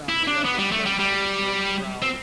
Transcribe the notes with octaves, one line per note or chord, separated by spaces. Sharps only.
E4
D4
B3
G3
A3
G3
G3
C4